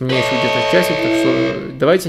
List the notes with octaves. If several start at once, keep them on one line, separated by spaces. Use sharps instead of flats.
A3 B4 C#5 D#5
E4